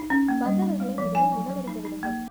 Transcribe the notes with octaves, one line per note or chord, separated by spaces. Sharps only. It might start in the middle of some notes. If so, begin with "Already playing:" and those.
Already playing: D#4
C#4
A#3
G3
D#4
G#3
F3
D#4 G#5
F#3
F#3
D#4
D#4
A#3